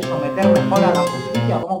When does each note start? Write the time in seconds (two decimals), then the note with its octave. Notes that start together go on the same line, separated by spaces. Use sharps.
0.03 C3
0.42 G#2
0.56 C3
0.76 F3
0.95 C5
1.07 G#4
1.35 A#2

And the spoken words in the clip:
someter mejor a la justicia, ¿cómo